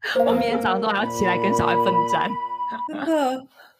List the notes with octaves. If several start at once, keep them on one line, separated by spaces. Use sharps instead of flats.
A#3 C5 F5
A#2 B5